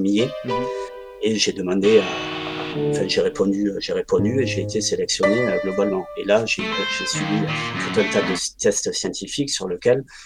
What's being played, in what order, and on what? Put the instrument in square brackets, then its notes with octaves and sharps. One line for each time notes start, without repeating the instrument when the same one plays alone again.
[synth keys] C5 D5 D#5
G4 B4 B5
[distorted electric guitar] D#3 F#4
[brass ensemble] D2 A2 D3
[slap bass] G#2
[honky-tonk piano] D5 B6
[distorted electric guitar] A3
C5
D#2
A#2
F#2
A3
F2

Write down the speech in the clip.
Millet. Mm-hmm. Et j'ai demandé à, enfin, j'ai répondu, j'ai répondu et j'ai été sélectionné globalement. Et là, j'ai subi tout un tas de tests scientifiques sur lesquels,